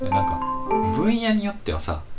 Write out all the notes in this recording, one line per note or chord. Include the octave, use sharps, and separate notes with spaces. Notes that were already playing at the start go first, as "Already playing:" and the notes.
Already playing: C4 C5
C4 C5 A5
C6
G4
A3 A4 A5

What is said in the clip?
いやなんか分野によってはさ